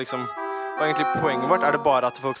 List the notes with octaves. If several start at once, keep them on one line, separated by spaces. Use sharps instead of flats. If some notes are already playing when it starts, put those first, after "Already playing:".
G#4 E5
E4 G4
C4 F#4 G5
F#3 A#3
G#5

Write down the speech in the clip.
liksom, hva er egentlig poenget vårt? Er det bare at folk